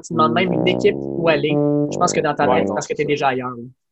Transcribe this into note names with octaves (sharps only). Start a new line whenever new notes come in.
A#2
B1
C#2
D3
G1
G2